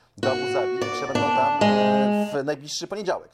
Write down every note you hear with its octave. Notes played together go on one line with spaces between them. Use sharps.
F#4
D5
D4
G#3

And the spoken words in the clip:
do Abu Zabi i przebędą tam e, w najbliższy poniedziałek.